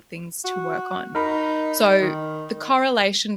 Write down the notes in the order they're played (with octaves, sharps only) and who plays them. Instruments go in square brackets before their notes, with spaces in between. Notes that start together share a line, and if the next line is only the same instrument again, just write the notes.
[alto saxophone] F#4
[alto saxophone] D#4 [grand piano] A#4 B5
[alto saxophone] D#3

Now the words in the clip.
things to work on. So the correlation